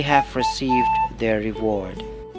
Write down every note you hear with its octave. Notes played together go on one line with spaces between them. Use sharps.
G#5
A5
A5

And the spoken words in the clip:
have received their reward.